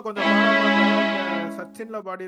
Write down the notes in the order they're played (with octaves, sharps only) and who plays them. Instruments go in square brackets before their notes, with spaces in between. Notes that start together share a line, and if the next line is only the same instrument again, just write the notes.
[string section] G#3 C#4 E4